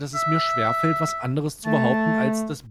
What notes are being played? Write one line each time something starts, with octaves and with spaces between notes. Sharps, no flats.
E5
A3 A5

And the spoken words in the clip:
dass es mir schwerfällt, was anderes zu behaupten, als das